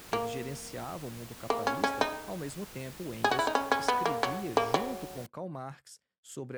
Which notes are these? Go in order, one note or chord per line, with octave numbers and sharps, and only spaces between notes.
A#3
A#3
C#4
C#4
D#4
G#4
F#4
E4
D#4
C#4
C#4
B3
A#3
F#3
A#3
F#3